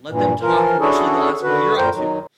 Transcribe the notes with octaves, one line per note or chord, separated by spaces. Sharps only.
G2 A#2 E3
E3 F3 F4 A#4
C#4 D4 E4 F#4 G#4 A4
D3 F#4 B4
F#2 A#2 A#4 C5 G5
D#3 F#3